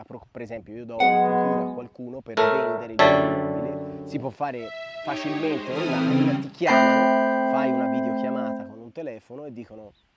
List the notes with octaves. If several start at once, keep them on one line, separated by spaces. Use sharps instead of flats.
F#3 G#3 B3 F#5
A2 A3 A#4
F#2 D3 G3 C#5 E5 A5
E5
D#4 G4 C#5
G#3 C5
E3 C4 E4 A4 D#6 F6
C#3 G3 C4 C#4
A3 C4 C5 B5 G6 C7